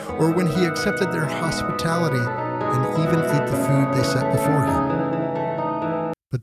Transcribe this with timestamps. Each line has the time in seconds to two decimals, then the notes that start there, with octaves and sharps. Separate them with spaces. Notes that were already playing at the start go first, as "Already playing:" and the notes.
Already playing: D#3 G#3 C#5
0.09 B3
0.21 E5
0.32 D#3
0.50 E5
0.55 B3 F#5
0.77 B2 F#5
1.00 D#4 E5
1.23 G#3 E5
1.34 F#5
1.44 B3 E5
1.58 D#5
1.69 B2
1.92 B3 B4
1.99 C#5
2.07 B4
2.15 B2
2.26 A4
2.38 D#4
2.61 G#3 G#4
2.84 B3
2.95 E4
3.06 B2 F#4
3.16 E4
3.29 A3 B4
3.52 C#3
3.64 C#5
3.76 C#3
3.92 C#5
3.98 E3 B4
4.21 A3
4.33 A4
4.44 C#3
4.67 D#4 G#4
4.90 E3
5.13 E3
5.35 A3
5.58 D#4
5.82 E3